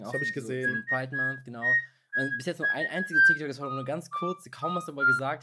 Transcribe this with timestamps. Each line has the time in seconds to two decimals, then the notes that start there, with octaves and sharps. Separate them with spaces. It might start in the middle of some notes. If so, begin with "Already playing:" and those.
0.13 A#6
0.63 G#6
0.88 A#6
1.13 G#6
1.62 A#6
2.13 G#6
2.63 G#6
2.80 A#6
2.96 G#6
3.13 G6
3.62 D#6
4.12 D6
4.62 D#6
5.00 F6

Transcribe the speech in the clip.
Das auch hab ich gesehen. So, Pride Month, genau. Und bis jetzt nur ein einziges TikTok, das war nur ganz kurz, kaum was darüber gesagt.